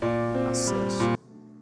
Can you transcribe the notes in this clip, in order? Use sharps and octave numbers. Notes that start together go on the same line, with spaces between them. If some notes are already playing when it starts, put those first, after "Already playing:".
A#2 D5
C4
G3
A#2